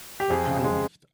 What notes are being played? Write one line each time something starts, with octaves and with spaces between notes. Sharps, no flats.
G4
F2 G#4
C#3
G#3